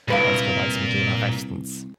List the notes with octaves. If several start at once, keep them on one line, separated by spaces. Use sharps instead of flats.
C2 A#2 A#4 B4 F5